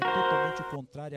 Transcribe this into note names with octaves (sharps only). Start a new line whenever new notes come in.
F#4 A#4 C5